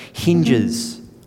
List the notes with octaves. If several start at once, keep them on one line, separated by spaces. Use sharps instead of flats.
G#2
B3
A#3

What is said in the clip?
hinges